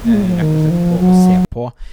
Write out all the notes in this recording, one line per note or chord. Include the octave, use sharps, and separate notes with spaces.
A#3
G#3
F#3
F3
D#3
F3
F#3